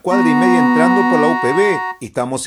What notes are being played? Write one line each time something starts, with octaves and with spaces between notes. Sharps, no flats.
B3 F#4 A#5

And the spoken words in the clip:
cuadra y media entrando por la UPB. Estamos